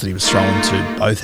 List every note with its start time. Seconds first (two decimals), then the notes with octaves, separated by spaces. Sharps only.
0.22 G3 A3 A#3 D#4 F4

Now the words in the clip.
that he was throwing to both